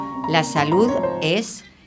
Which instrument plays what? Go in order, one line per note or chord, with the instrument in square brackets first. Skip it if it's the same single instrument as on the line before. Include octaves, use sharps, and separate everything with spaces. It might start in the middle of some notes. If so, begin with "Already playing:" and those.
Already playing: [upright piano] G3 C#4 A#5 C#6
C3
A#5
A#3
G#2 C6
A#5
C4
C#5
F3
C5